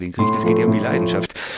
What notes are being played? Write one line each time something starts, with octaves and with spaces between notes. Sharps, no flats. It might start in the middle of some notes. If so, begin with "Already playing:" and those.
A2 C6
F3 A3
A2
F3 A3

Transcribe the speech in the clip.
den Griechen, es geht eher um die Leidenschaft,